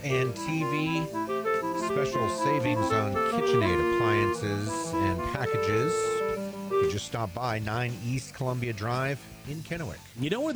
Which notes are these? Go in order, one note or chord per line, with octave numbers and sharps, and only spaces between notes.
A#2 G4
G3
E4
C4
A#2 F4
C4
E4
G3
A3 E4
C3 G4
C3 A4
F3 E4
E4
A3 F4
G4
C3
A3 F4
F3
E4
F3
A3 D4
E4
C4
A4
C3
A#3 A4
A#3
G4
A#3
E4
A#3 F4
A#3
A#3
A#3
E3
A#3
E3 E4
E3
E4
E3
A#3 F4
G3
A4
G3
A#2
A#2
A#2
G3
G3
G3
A#2 G4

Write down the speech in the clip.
and TV. Special savings on KitchenAid appliances and packages. If you just stop by 9 East Columbia Drive in Kennewick. You know where